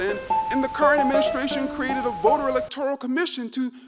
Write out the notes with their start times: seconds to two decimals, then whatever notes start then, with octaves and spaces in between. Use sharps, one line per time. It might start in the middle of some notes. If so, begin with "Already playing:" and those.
0.09 C5
0.30 A5
0.82 D5
0.98 G#5
1.14 D#5
1.26 E5
1.51 D4
1.89 G#5
2.26 D#5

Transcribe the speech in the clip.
And, and the current administration created a voter electoral commission to